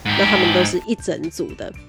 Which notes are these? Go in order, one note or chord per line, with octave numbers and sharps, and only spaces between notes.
G#2 G4